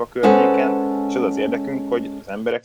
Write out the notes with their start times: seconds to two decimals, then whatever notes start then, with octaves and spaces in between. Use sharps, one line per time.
0.23 G#3 C#4 A4 B4 C5 F#5